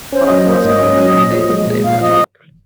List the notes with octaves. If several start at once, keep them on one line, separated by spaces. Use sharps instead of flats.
C#4 C5
D#5
F#3
D#5
A#3 C5
G#2 D#5
C#4
F#3
A#2
F3
G#3
A#2
A#2 F5
F3 D#5